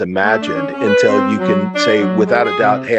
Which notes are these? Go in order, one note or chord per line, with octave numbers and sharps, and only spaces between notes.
A3
D4
C#4
C#4
B4
C4
F#3
D4
F#3
G#3
G#4
C3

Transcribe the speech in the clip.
imagined until you can say without a doubt hey